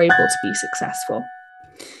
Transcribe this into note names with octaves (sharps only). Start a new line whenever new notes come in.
F#5 F#6 G#6 A6